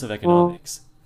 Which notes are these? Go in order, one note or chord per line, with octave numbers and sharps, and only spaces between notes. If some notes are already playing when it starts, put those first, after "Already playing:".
F3